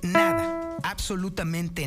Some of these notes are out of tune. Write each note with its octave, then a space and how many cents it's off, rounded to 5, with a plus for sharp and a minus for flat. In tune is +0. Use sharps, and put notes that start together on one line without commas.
E4 +10